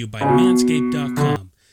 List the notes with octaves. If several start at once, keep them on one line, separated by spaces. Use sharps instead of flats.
C#3
B2
D3